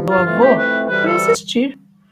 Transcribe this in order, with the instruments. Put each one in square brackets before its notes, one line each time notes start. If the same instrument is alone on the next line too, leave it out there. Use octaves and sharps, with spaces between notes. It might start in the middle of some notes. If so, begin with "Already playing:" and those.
Already playing: [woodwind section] G2 F3
F4
F2 E3 A3 C4 F4
G4
B4
D2 C3 E3 G3 B4
A4